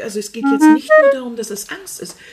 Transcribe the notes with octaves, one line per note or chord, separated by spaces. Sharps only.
C#4
D#4
D#5
C#5